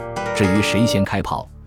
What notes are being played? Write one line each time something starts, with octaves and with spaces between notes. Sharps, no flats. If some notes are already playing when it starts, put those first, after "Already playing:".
Already playing: A#2 A#3 G4
G3 B4
A#4
A4
G#4 A#4
D4